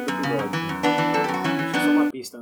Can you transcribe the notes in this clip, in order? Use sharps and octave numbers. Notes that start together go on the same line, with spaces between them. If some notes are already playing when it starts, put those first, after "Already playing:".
Already playing: B3
F#2
C#3
F#2
E3
F#2
E3 B3 D4
E3
F#2 A4
G4
F#2
F#4
E3 C#4 E4
E3
F#2 B3 D4